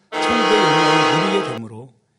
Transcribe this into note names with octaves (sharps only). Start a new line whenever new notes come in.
B2 D#3 F3 A3 D#4 G#4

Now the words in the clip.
천국의 영광을 누리게 되므로